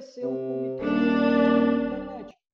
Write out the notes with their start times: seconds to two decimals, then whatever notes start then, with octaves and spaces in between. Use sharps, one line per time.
0.22 C3
0.81 D#1 D4